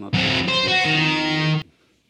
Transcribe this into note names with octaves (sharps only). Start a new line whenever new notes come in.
F#3 C4
C5
F#4
D#3